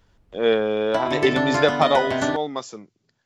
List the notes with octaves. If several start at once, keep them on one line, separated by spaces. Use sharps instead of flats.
E4
D3
A4
D4
F4
B3
D#5
B4
C3
D4